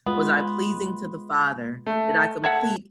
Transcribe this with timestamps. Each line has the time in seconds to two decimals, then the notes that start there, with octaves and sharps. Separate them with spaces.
0.06 G#3 B3 F4
1.86 A3
2.44 A4 E5 F#5 G#6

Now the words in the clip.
Was I pleasing to the Father? Did I complete